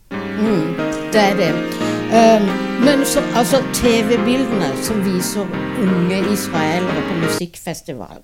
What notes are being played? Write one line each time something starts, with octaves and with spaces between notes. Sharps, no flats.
G#2 G3 C#4
C#3 G#3 C4
D#3 A#3 D#4 A#4 D#5
F3 A#3 C#4 G#4 C5
F3 A#3 D#4
A#2 G#3 D#4
F3 G#3 D#4
G3 C4 G4
D#3 A#3 F4 C5
F3 A#3 D#4
C3 D#3 G3
G#2 F3 C4 F4
A#2 G3 C4 F4 G#4
D#3 G#3 C4 G4
F2 C3 G3 A#3
D#3 G3 A#3
F2 C3 D#3 G3
G2 G3 A#3 D#4 A#4
G#2 G3 C4
G#2 G3 A#3 D#4
F2 D#3 G#3 C#4
A#2 G#3 D#4 A#4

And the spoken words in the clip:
Mm, det er det. Um, men så, altså, TV-bildene som viser unge israelere på musikkfestival,